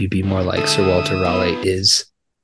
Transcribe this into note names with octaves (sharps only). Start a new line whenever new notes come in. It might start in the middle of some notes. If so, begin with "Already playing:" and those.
C#2 D#3
D3 G#3 A4 E5 D#6
B3 D#4 F4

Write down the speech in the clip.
you be more like Sir Walter Raleigh is